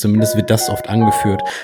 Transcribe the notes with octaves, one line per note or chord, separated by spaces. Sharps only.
F4 C5 D#5
F#4 C5 F#5
A#4 C#5 G#5 C#6